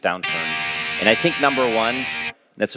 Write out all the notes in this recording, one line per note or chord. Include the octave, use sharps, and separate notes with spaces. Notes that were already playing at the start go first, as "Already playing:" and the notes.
A#3 G4